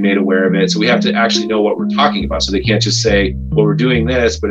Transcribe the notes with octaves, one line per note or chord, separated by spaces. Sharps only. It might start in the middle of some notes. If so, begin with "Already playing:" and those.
G#3
F3
G#3
F4
G#3
C2
A#2
C2
D#3
D#2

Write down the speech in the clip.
made aware of it. So we have to actually know what we're talking about. So they can't just say, "Well, we're doing this," but